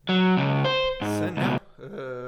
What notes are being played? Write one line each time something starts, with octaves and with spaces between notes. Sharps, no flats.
F#3
C#2 C#3
C5
G#2
C#2 B2